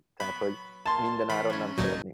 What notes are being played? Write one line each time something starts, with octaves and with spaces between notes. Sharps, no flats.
F#3 B3 B5
A#3 A5 C6
E3 A3 F4 B5
F#3 C#4
D2 A#2 F#3 D#4 G#5 A5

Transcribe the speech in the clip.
Tehát, hogy minden áron nem szeretnék.